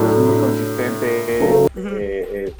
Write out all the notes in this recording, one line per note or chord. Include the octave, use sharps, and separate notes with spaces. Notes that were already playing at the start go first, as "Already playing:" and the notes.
Already playing: A2 F#3 A3 D4
C#3 F#3 A3